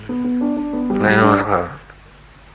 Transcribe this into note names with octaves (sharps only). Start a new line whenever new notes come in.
B3
B3
D4
D4
B3
G3
G3
D4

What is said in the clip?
नमस्कार।